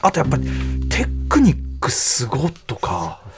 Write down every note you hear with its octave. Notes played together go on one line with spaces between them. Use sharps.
C2 E4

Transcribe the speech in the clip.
うん、あとやっぱりテクニックすごとか。